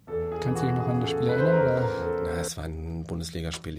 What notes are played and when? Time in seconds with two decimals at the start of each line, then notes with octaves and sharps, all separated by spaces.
0.07 E2 A4
0.32 G#4
0.44 E3
0.55 F#4
0.80 C#3 G#4
0.98 G#4
1.05 A4
1.17 A3
1.29 B4
1.38 C5
1.45 B4
1.52 E2 A#4
1.77 A#4
1.89 E2
2.01 A4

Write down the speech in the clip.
Kannst du dich noch an das Spiel erinnern? Oder? Na, es war ein Bundesligaspiel.